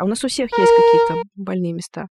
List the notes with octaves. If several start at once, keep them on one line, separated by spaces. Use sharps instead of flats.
A#4